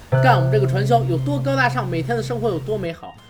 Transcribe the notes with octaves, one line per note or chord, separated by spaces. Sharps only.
C3 F#6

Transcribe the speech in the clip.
干我们这个传销有多高大上，每天的生活有多美好。